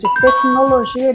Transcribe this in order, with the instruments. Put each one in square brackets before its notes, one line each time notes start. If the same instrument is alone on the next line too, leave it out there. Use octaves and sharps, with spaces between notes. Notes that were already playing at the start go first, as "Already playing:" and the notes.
[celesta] B5
G6
C#6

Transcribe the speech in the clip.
de tecnologia